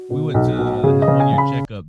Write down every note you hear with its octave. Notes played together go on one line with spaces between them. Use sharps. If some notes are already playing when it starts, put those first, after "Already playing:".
Already playing: F#4
B2
B1
B2
C#3 G#4
D#5
C#3
G#5
C#3
B5